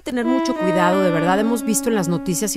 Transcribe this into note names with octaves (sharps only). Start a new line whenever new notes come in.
E4
D#4
D4
C#4
C#4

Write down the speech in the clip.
tener mucho cuidado, de verdad. Hemos visto en las noticias